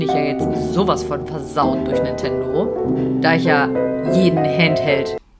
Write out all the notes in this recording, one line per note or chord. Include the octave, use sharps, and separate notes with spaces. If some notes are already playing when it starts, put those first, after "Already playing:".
Already playing: C3 F#3 G4
D#5 F#5
D#2 D#3 F#3 A3
D#2 D#3 G3 C4 C5 E5
B4 D#5
G4
A4
B4
F#4 A4
C2 C3 D#3
A4 C5
B4 D#5
F#2 F#3 B3 C5 E5
D#5 F#5
C5 E5
A4 C5